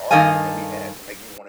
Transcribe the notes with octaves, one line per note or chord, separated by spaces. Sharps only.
G2 D#3 A4 D#5 F5 G#5